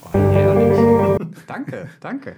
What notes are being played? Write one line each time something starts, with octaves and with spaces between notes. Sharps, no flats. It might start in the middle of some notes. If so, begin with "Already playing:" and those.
G2 D3 G3
G3
A#3
G3
A#3
G3